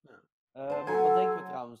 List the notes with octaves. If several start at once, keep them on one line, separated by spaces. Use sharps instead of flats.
C5 A5
F#3 A4 G#5